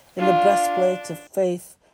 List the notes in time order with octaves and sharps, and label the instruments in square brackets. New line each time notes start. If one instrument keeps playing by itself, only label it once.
[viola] D4 [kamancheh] F4